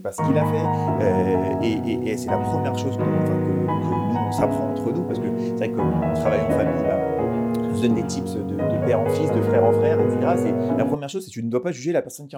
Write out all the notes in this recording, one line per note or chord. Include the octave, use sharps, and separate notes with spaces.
G#2 D#3 A#3 A#5 C#6
G#5 B5
F#5 A#5
F#2 C#3 F#3 A#3 E5 G#5
F#5 A#5
E5 G#5
B2 F#3 B3
G#2 F#3 B3 F#5 A#5
G#2 D#3 F#3 B3
G#2 E3 B3 G#5 B5
G#5 B5
F#5 A#5
C#3 G#3 B3 E5 G#5
A#2 F#3 A#3
E2 D#3 A#3 G#5 B5
E5 G#5
C#5 E5
E2 C#3 E3 B4 D#5
C#5 E5
D#5 F#5
A#4
A#2 A#3 G#4
F#2 C#3 F#3 A#3
G#2 D#3 G#3 B3 B4 D#5
B4
A#4 C#5
G#4 B4
G#2 F#3 A#3
A#4
G#4
G#4
B2 G#3 B3 G#4 B4
A#4 C#5
C#5 E5
C#3 F#3 B3 E5 G#5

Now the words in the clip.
pas ce qu'il a fait, euh, et, et, et c'est la première chose qu'on, enfin que, que nous on s'apprend entre nous parce que c'est vrai qu'on travaille en famille, bah on se donne les tips de, de, père en fils, de frère en frère, etc. C'est la première chose, c'est que tu ne dois pas juger la personne qui est